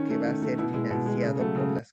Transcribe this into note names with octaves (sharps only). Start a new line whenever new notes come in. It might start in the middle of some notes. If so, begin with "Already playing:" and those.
Already playing: D#3 C#4
A3
D#3
A3
B2 E4
G#3 E4
B2
G#3
C#3
F#3 A3
C#3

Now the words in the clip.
que va a ser financiado por las